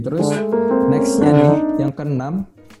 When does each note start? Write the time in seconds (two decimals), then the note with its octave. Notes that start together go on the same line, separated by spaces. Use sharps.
0.18 D3 G#3
0.36 A3
0.52 A#3
0.70 C4
0.95 C#4
1.21 D3 D4
1.48 D#4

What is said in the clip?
Terus nextnya nih yang keenam,